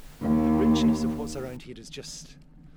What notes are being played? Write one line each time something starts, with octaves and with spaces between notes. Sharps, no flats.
D#2